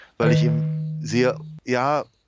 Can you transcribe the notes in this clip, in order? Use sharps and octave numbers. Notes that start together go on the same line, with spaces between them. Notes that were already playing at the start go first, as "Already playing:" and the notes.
D#3 B4